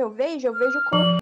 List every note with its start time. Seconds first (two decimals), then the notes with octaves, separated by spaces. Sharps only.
0.53 F6
0.93 F3 F#7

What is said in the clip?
eu vejo, eu vejo como